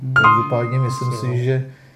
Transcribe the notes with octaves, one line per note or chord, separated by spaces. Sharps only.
F6
C6 D#6